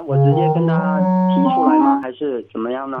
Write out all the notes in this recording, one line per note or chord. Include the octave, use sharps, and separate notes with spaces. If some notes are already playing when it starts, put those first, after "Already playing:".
C#3
D#3
E3
F#3
F#3
C4
D#4
C#4